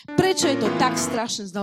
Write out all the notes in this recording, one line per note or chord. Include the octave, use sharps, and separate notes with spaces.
D4
A#2 C#4 F4 A#4
A2 E3 B3 E4 F4
F#2